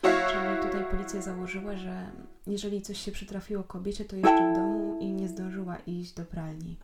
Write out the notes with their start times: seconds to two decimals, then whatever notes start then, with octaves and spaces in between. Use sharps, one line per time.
0.03 F#3 E4 F#4 C#5 E5 F5
4.23 E4 A4 G5 A5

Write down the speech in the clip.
Czyli tutaj policja założyła, że jeżeli coś się przytrafiło kobiecie, to jeszcze w domu i nie zdążyła iść do pralni.